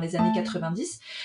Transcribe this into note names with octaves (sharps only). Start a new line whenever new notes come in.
A3 A5